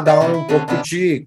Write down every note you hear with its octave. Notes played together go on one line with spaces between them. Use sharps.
D5 D#5 F5
C3 D#3 E3 G3 A#3
E4
D3 A3 C4 C#4 G#4
C3 G#3 B3 C#4 D4